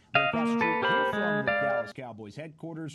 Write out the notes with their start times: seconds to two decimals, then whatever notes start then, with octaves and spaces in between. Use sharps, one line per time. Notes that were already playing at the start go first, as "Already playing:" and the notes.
0.15 D#5 F5
0.33 A#3
0.61 A4 B4
0.82 G4 A#4 C5 B5
1.13 G#3
1.48 D5 F5